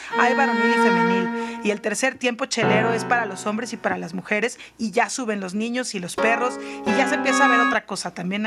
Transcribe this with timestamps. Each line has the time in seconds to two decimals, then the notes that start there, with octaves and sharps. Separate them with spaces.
0.11 A#3 A#4
2.62 C3 F#3 B3 A4
6.18 G#3 C#4 A#4
6.86 G3 C4 C#4 B4 E5 G#5
7.29 C#5 D#6